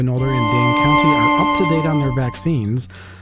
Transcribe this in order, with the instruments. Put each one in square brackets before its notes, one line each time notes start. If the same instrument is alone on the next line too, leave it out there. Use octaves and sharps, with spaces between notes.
[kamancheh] D4 C6